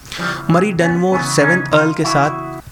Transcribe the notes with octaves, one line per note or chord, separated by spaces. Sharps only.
E2 C#3 E3 F3 G3
F#3 G#3
B3 C#4
E2 C#3 E3 B3 C#4
C#4 D#4
D#4 F4
E2 C#3 E3 E4 F#4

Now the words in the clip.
मरी डनमोर सेवेंथ अर्ल के साथ